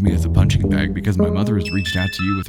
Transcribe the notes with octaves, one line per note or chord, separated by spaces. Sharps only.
E2
G1
G2
G#3
E7
A6
E6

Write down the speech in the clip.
me as a punching bag because my mother has reached out to you with